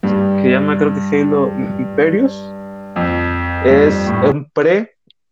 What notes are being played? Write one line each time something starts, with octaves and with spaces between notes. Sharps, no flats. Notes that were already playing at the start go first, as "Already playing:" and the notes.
G2
F2
G2
A2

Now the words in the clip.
que se llama creo que Halo Hyperius. Es un pre,